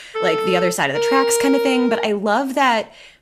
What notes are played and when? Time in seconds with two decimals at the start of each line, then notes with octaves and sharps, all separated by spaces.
0.15 A4
0.95 A#4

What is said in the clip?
like the other side of the tracks kind of thing, but I love that